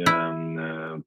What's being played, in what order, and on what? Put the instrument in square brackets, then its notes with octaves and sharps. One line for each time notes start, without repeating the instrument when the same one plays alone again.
[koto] E4